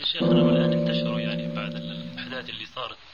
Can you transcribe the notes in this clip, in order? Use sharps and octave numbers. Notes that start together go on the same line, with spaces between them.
E3 F3 A#3 B3 C5 D5